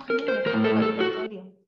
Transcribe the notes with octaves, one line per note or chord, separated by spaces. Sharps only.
A#4
C5
A2 A#4
A4
A4
F#4